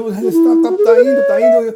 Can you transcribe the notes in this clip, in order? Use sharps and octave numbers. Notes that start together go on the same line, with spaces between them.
F#4
E4
F#4
G#4
A#4
B4
C#5
E5